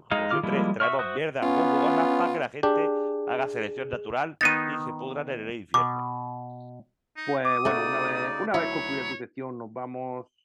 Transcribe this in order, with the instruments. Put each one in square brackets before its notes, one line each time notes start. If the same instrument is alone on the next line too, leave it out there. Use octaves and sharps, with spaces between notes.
[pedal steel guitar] G#3 D#4 F5
D#3 F4 G#4 D6 F6
F3 G3 G#3 A#3 E4
F#4 E5 C#6 F6
F#4 C5 E5 D#6 F#6
[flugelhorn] B3 [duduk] C#4 [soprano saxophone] F4
[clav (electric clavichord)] D4 G4 [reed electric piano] G#4
[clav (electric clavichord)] D#3 B3 D#4 [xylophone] A6 D#7
[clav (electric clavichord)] B2 [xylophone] D6
[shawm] D#4
[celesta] D6 [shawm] D#6
[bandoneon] C#3 D#4 D5 [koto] A3 F#4
[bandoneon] D2 F#3 B5 [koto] E4 [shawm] C#5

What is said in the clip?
Como siempre, traemos mierdas muy jugosas para que la gente haga selección natural y se pudran en el infierno. Pues bueno, una vez, una vez concluida tu sección, nos vamos